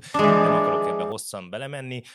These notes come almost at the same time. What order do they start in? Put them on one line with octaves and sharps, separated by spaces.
D4 G#3 E3 F3